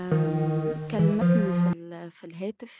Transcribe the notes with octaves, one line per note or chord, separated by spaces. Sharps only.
D#3
E3
F3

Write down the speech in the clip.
كلمتني في في الهاتف.